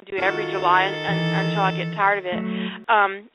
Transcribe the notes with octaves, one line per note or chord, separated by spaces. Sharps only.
D#3 F4 F#4 A4
E3
F#3 A3